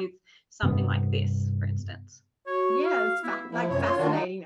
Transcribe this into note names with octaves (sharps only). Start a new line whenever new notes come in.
G2 C3 B3
F#4 C#5
F5
B3 E4
F3 E4
F#2 C3 C#5
F4 C#5 C6
D#3 D4 F4 F#4
D#4